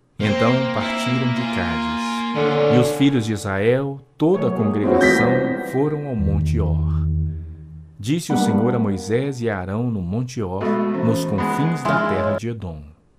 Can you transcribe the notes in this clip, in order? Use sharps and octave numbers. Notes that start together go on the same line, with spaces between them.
A#3 C4 C5
E4
F4 G#5
D3 D4 C#5
F#3 A3 C#5
A#3 G#4
G#3 C4 C#4 E4 F#4
E3 A3 F4 G6 A#6 B6
G3 B3 F#4
C4 D4 C5
E2 D#3
G3 A#3 B3 D4 F#5 B5
B2 G#3 A3 D#5
E3 C#4
G#3 B3
G#3 E4 F4 C6
C#5